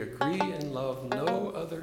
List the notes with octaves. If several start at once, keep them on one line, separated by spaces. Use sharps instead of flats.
C#4
D4
G#3
A#3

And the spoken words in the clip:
agree in love, no other